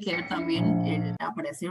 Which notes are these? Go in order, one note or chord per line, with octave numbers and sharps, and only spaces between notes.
C#7
E4
A#1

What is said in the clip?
que ver también el aparecer